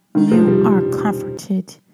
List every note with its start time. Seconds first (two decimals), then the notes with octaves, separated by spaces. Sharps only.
0.15 D#3
0.32 F3
0.48 G3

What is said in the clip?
you are comforted.